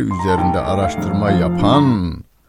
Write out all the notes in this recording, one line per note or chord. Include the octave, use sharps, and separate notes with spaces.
C6
A#5
A5
D#2 G5
A3
F5
F1
F3 F5
G2
A#5